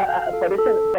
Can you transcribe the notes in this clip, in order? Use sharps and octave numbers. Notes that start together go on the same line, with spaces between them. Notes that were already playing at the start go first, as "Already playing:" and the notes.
Already playing: F#4
A4 F5
F4
A4
A4
A4
C#4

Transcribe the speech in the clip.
parecen,